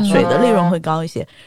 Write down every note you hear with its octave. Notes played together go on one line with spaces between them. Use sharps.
E3
C#4
F3